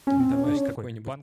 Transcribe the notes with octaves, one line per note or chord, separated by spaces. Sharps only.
C#4
C4
C#4
D4
C#4